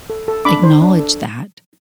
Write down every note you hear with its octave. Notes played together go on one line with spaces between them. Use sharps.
A4
A4
D4 B5 D6
C5
D4
A4